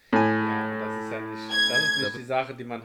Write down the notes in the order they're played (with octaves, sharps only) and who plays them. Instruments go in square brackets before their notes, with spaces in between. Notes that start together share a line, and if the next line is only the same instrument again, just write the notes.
[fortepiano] A2 G#5
[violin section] G#6